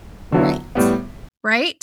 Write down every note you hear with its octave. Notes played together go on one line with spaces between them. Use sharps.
D3 F#3 B3 E4
A2 G3 B3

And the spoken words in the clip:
right. Right?